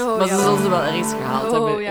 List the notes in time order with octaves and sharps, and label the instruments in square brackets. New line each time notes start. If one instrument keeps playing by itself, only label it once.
[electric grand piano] D3 B4 [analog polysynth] G3 A3